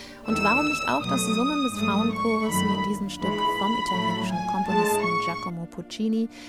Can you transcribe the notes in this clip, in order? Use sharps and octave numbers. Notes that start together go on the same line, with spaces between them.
E2 D#3 A3 E6
B2 F#3 A3 D#6
G#2 F#3 A3 D#6
C#6
F#2 D#3 F#3 A3 B5
G#2 E3 G#3 B5
A2 F#3 A3
G#5
A2 G#3 A5
C#6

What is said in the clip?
Und warum nicht auch das Summen des Frauenchores wie in diesem Stück vom italienischen Komponisten Giacomo Puccini